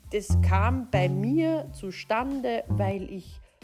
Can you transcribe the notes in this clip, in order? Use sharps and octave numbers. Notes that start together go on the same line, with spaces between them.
F2
C#3
G#2